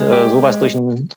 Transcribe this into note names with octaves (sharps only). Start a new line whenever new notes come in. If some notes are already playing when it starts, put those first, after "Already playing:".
Already playing: G#3
G4